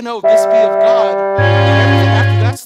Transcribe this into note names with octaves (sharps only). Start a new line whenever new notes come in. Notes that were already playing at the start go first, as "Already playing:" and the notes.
G3 E5
G#2 C#4 F4 G#6